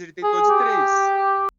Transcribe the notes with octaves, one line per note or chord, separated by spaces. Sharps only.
G#4
G4